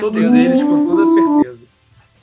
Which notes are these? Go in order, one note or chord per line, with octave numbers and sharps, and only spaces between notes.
A3
B3
C4
D4
F4
E4
D4